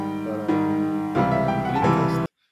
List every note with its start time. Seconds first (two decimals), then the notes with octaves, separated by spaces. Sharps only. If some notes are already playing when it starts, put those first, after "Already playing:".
Already playing: G#2 D#3 G3 G5
0.48 G#2 D#3 G3
1.15 C#2 C3 E3 G3 F5
1.31 E5
1.48 G5
1.65 F#5
1.75 A5
1.82 C#2 C3 E3 G3 G#5